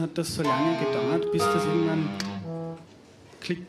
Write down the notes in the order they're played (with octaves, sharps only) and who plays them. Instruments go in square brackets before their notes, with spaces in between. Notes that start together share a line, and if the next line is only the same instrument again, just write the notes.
[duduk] A#3 [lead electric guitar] C4 E5 [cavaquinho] A4 C6
[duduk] G#4
[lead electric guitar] G2 [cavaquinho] A#4 F5 D#6
[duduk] E3